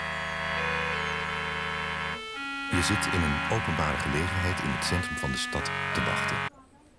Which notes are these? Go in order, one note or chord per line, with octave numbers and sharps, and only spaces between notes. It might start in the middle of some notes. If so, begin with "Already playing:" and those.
Already playing: D#2 D#3 F#3 E5
B4
A4
A4
A4
C#4
D#2 D#3 F#3
A3
G#3
A3
B3
F#2 C#3 F#3
G#3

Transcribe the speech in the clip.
Je zit in een openbare gelegenheid in het centrum van de stad te wachten.